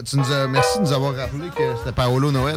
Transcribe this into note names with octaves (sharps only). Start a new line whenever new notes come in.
A3 G#4
B4 D5 D#5 G5
A#4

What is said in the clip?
nous as, merci de nous avoir rappelé que c'était Paolo Noël.